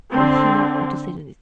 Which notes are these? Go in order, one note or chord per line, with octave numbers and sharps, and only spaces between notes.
D3 C4